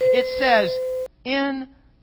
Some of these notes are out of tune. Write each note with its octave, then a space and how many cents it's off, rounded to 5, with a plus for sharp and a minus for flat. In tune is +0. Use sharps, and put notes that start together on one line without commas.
C5 -35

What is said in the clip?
It says, in